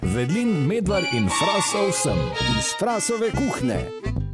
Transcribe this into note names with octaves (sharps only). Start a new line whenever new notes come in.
C#4 F#6 D7
A5 A#5 C#6 D6
G#4 C5
A#4 D#5 A#5 F6 G#6 A#6